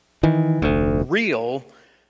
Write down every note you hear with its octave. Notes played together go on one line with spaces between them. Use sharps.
D#3 E3
F1 D2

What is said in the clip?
Real,